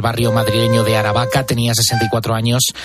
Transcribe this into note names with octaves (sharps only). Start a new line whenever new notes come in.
C5
G5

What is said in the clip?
barrio madrileño de Aravaca. Tenía 64 años